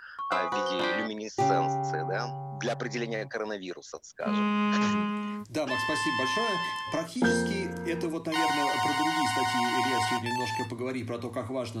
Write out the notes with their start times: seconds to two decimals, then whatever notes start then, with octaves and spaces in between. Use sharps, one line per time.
0.19 C#6
0.32 C4 B4 E5 G#5 D#6
0.52 F#4 B4 C5
0.66 G7
0.79 G3 C4 D4 G4
1.38 C#3 G4
4.24 G#3
5.68 A5 C6
7.22 F2 A#3 G6
8.32 F#5 A#5 C6
10.26 A5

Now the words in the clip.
в виде люминесценции, да, для определения коронавируса, скажем. Да, Макс, спасибо большое. Практически это вот, наверное, про другие статьи Илья сегодня немножко поговори про то, как важно